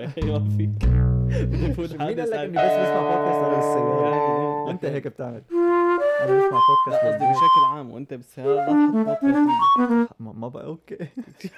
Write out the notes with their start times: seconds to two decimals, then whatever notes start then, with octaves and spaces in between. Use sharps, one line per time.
0.22 G#2
0.83 B1
2.56 D3 D#5 E5 F#5
4.13 A5
5.51 F4
5.99 D5
6.27 G4
6.53 C6
6.91 D#5
7.20 G5
7.36 C6
8.44 G#4
8.56 F5
8.69 D4
8.92 A3
9.06 E5
9.22 C#4
9.33 D4
9.47 A#5
9.60 C#6
9.77 B3
9.89 A#3